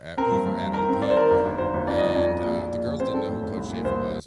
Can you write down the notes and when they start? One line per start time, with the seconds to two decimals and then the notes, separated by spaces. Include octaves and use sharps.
0.17 C4 A#4
0.31 G2
0.46 G2
0.61 G2
0.74 D#3 A#4
0.89 C4
1.02 D#3 D5
1.10 C5
1.16 D#3 A#4
1.30 G1 A#4
1.45 G1
1.58 G1 C5
1.74 G1
1.87 F2 D5
1.98 G1 D#5
2.09 D5
2.15 F2
2.30 F2
2.43 A#1
2.58 A#1
2.72 A#1
2.86 A#1
3.00 C4 C5
3.14 C4 A4
3.29 A2
3.43 A2
3.57 C2
3.70 A#2
3.85 C2 C5